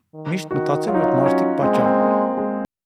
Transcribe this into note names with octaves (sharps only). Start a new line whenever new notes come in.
D#3
D#3 F#4
F#3 F4
D#4
F4
C#4
G#3 C4
A#3
C4
A#3
G#3